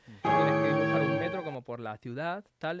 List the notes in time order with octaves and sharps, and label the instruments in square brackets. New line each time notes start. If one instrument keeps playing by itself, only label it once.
[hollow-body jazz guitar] D#2 A2 [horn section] D#3 G5 [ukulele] G#4 [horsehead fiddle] C#5